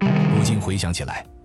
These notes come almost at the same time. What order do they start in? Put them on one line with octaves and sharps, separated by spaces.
G3 C3 D#3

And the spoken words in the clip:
如今回想起来。”